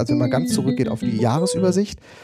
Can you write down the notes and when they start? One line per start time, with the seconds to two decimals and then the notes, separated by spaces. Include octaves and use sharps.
0.09 D4
0.23 C4
0.37 B3
0.49 A2 E3 G3 A3
0.67 B3
0.84 A3
1.02 A2 E3 G3 B3
1.19 A4
1.37 B4
1.55 A2 E3 G3